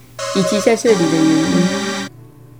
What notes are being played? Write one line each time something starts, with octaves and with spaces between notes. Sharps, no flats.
C#5 D#5 C6 E6 F#6
G3 C#4 D6 G6 A#6 B6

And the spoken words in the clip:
以及在这里的原因。